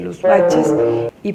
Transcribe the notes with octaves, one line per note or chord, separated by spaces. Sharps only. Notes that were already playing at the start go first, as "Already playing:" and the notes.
F#3
F3
D#3
D3
A#2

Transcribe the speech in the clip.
los baches y